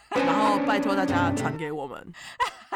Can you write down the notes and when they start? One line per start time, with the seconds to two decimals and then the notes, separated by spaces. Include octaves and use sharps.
0.16 B3 C#4 D4 B4 C5 G#5
1.08 C2 G2 C3
1.37 C3 A3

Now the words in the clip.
然后拜托大家传给我们。